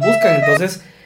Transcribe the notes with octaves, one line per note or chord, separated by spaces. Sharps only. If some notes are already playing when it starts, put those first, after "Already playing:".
E5
E5
D#5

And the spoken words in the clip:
buscan. Entonces,